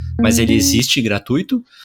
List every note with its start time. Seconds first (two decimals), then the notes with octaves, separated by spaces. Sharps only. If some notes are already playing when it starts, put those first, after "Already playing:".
Already playing: E2 B2
0.19 A#3
0.49 C#4